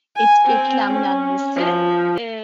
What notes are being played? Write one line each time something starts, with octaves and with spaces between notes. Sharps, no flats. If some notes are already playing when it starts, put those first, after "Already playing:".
G#5
C4
C#4
F3